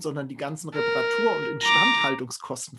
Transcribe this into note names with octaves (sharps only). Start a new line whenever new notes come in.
A#4
A#5 D6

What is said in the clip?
sondern die ganzen Reparatur- und Instandhaltungskosten